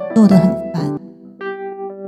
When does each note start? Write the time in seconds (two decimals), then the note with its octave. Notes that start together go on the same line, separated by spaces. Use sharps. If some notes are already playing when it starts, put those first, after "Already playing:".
Already playing: D5
0.31 D2 E5
0.78 D3 G4